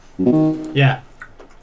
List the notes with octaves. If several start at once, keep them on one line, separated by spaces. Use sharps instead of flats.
F#2
B2
D#3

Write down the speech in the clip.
Yeah.